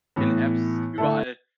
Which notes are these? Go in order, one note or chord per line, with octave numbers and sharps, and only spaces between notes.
A2 E3 B3
D3 A3 E4 A4